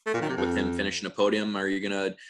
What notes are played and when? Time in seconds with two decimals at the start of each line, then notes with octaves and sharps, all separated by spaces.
0.06 A3
0.14 A#2
0.22 D#3
0.29 C3
0.37 F2